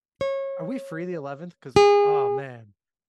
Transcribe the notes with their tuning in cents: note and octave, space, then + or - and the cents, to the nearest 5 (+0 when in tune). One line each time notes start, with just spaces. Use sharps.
C#5 -30
G#4 -30